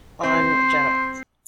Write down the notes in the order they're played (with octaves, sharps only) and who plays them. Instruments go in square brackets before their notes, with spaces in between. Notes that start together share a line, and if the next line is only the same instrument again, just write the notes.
[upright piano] C4 [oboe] C5